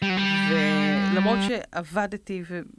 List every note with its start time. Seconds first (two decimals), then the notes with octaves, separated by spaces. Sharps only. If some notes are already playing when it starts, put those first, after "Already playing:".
0.02 G3
0.10 F#3
0.17 G3